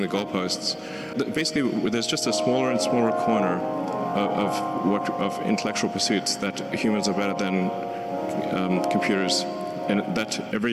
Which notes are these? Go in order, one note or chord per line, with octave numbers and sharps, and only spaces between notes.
F4
C3 D#3 F#3 D#4
C3 D#3 F#3
A#2 G#3
A#2 G#3
A#2 F3 G#3 D#4
C4
C4
D#4
A#2 F3 G#3 C#4
F#4
F4
F#4
C3 D#3 G#3 G#4
F#4
C4
C#4
C3 D#3 G#3 C4
A#3
C4
A#3
C3 D#3 F#3 C4
C3 D#3 F#3
C3 F3 G#3
C3 F3 G#3
C3 F#3 C#4
D#4
C#4
A#3
C3 F#3 C4
A#2 F#3
C#4
A#2 F#3 D#4
C#3 F3 G#3 D#4
C#3 F3 G#3
C3 F#3
F#4
G#4
C3 F5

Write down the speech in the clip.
the goalposts. Basically, there's just a smaller and smaller corner of, what of intellectual pursuits that humans are better than um, computers, and that every